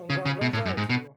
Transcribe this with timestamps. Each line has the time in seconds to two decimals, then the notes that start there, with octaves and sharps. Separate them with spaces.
0.10 C#3
0.26 C#3
0.41 B2
0.53 A2
0.66 F#2
0.77 G#2
0.90 B2